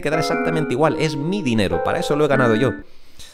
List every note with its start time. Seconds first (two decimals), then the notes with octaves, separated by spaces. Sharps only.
0.12 C#4 G#4 B4 F5 E6 C7
0.33 B3 C4 G#4 F6 F#6 D7
0.87 D#4 A#4
1.70 A4 B4 C5 G5 G6
2.32 A3 D4 A4 F#6 A6